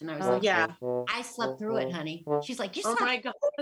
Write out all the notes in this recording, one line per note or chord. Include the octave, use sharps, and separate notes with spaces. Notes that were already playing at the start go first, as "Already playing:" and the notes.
B2
A2
B2
C3
C3
D3